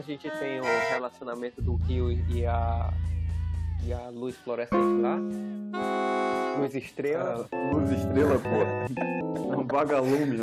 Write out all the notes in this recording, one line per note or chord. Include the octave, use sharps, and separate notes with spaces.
D#4
A#4 E5 F5 G5 A#5 B5
A1 E2
G#3 F4 C5 C#6
C4 E4 F#4 G#4
C4 F4 A4 C#5 A5
F2 G#2 G3 C#4 E5
G#2 F#4 B4 D#5 A5
F3 B3 C4 G#5 A5
E3 C4 D#4 A4
G3 A#3 C4 D4 F#4